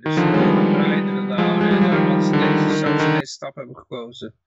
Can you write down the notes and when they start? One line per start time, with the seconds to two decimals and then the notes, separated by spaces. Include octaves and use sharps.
0.06 D#3
0.17 D3 F3
0.34 G#3
0.39 G3 B3
1.38 F3 G#3
1.61 G#3
1.71 G3
1.81 F3
1.92 D#3 G3
2.33 D3
2.42 D#3
2.70 D#3
2.86 D3
3.00 D#3